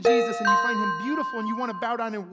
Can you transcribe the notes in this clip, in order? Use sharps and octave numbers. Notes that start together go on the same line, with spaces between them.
A#4 F5
C6 G6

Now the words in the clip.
Jesus and you find him beautiful and you want to bow down and